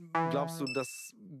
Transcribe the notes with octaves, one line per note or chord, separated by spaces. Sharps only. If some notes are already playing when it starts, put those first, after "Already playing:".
E3
E7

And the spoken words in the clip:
glaubst du, dass